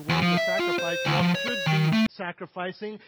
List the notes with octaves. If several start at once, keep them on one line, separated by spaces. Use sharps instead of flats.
E2
F3
E5
F4
C5
D2
F3
C#5
C#5
D#3
A3